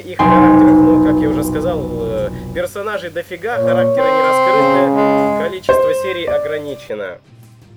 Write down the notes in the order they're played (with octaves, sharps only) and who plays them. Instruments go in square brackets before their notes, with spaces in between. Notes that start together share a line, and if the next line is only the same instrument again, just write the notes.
[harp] F1 B1 C4 D#4 G#5 C6
[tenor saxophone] A#2 [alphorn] C#5
[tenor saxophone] C4
[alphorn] C#3
[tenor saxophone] G#3
[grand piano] C5
D5